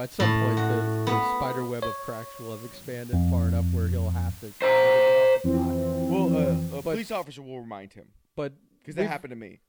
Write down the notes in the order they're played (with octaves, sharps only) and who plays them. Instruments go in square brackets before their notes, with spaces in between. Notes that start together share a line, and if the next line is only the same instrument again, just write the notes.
[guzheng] A2
F#4
B3
[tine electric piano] C#5
F2
[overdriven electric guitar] C5 A#5
[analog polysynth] F2 E3 C4